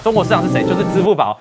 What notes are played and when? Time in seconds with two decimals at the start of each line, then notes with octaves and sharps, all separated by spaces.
0.15 B2 D#3 E3 F#3 D#4 G4
0.31 C3 D#3 F#3 G#3 G4
0.45 B2 C4 D4
0.60 G4 A4 A#4
0.79 D3 D#3 F3 G3 G#3 D#4
0.91 E3 F#3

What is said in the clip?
中国市场是谁？就是支付宝。